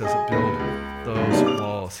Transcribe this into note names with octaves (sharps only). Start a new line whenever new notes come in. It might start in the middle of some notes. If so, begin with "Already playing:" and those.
G#4 D#5 G#5
E1 D#2 B4 A#6
C#2
F#1 G#2 C#3
C#3 G3 A#3 B3 D4 D#4
D6 F7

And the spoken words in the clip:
doesn't build those walls,